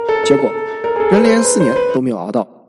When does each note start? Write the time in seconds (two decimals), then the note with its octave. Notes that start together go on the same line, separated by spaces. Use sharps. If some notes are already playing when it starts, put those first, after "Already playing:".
Already playing: A#4
0.09 A4
0.24 A4
0.39 A4
0.84 A#4
0.96 G#4
1.00 A4
1.15 B4
1.25 C5
1.45 B4
1.60 C5
1.76 B4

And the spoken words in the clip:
结果人连四年都没有熬到。